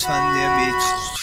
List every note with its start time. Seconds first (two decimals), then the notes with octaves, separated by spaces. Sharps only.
0.03 F#4 B5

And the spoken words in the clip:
Enfin, mais